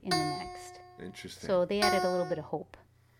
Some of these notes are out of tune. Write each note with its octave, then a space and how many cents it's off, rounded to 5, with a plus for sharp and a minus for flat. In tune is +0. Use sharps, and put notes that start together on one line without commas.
F#4 -45
F#4 -30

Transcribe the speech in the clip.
in the next. Interesting. So they added a little bit of hope.